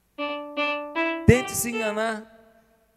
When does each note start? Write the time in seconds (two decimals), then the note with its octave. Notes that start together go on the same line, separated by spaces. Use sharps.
0.18 D4
0.57 D4
0.96 E4
1.34 G4
1.73 A4